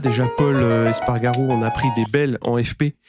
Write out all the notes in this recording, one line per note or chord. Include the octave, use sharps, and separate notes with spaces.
G#4
A#4
B4
C#5
D#5
E5
F#5
F#5
G#5
G#5
A#5